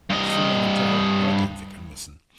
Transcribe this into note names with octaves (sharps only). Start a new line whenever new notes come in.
G2 D#5